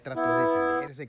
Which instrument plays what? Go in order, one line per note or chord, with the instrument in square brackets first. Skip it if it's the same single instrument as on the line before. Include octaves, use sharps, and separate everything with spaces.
[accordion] B3 E4